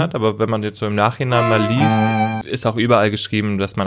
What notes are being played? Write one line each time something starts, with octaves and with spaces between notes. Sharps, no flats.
F4 E5
A2 G5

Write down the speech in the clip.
hat. Aber wenn man jetzt so im Nachhinein mal liest, ist auch überall geschrieben, dass man